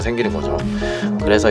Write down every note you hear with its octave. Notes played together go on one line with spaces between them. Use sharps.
G#3
F4 G#4 D#5
G#3
F4 G#4 D#5
G#3
D#4 A#4 D#5